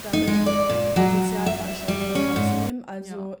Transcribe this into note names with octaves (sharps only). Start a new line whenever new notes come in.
D#4
G#3
D5
A#2
F#3
E5
G3
C#4
G#2